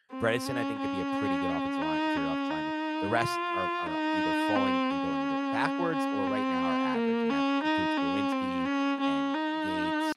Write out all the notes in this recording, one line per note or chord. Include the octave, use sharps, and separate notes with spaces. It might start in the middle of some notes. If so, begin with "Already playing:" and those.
C4
C#4
C#4
D#4
C#4
D#4
F4
D#4
C4
C#4
C#4
C4
A#3
C#4
D#4
C#4
C4
C#4
C#4
D#4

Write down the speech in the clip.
Bredeson, I think, could be a pretty good offensive line, interior offensive lineman. The rest are are either falling and going backwards or right now are average, and that includes Glowinski and Gates.